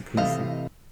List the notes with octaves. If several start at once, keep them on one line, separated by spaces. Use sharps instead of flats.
C3 E3 A3 D#5 F5